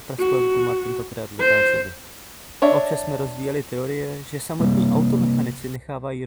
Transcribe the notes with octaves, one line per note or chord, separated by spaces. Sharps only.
F#4
C5
D4 C#5 E5
C3 G3 A#3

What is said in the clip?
praskla guma tentokrát Lukášovi. Občas jsme rozvíjeli teorie, že samotní automechanici nechávají